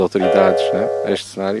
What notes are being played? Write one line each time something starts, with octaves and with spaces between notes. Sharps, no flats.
G#4 B4 C#5 D#5 F5 F#5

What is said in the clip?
autoridades né, este cenário.